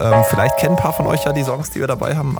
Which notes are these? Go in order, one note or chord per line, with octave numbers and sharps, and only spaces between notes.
C#5 D#5 E5 G#5 A#5